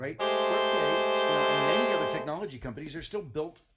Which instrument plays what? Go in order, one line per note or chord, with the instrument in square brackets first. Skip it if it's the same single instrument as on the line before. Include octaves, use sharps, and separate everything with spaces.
[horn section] G#3 A3 G4 C5